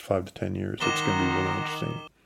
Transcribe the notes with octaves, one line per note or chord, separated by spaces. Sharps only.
D#3 F#5 A#5 C6 D6 E7 G7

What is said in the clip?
five to ten years. It's going to be really interesting.